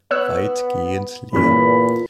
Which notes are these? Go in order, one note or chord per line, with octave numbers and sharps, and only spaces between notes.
B3 C#5 E6 F#6
E2 G2 A#2 E3 C#4 B5